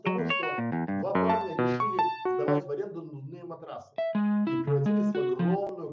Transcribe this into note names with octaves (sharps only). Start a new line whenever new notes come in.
F#3
E2
C#5
F#4
A#2
E2
G2
F#2
A5
B2
C#6
A5
F#4
D3
E5
G#3
E4
C#3
G#3
F#4
F3